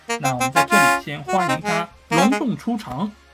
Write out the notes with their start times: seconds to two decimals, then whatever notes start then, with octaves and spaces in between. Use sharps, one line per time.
0.09 A#3
0.24 C4
0.41 C4
0.56 C#4 F4
0.71 C#4 F4
1.28 F#4
1.38 F4
1.49 C4 D#4
1.64 G#3
2.12 A#3
2.17 C#4
2.21 C4
2.32 G#3